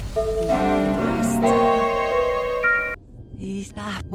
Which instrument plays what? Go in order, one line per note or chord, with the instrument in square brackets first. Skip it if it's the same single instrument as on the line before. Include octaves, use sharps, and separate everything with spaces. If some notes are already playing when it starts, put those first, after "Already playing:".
[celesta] A4 E5
[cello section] G3 C4 D4 [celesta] E5 F#5
[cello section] C3 F#3 A#3
[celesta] A#4 E5 G5 [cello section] C5 C#5 D#5
[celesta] B4
F6 A#6 D7